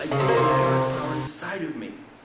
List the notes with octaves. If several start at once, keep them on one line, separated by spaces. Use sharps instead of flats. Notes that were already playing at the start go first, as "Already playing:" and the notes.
C#3
C3
A#3
C3